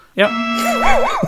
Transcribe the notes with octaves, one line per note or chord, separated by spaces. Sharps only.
A#3 E5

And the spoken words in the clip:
Ja.